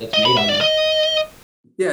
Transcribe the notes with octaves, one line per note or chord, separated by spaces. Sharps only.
D#5
B5
E5
D5
D#5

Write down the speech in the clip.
that's made on them? Yeah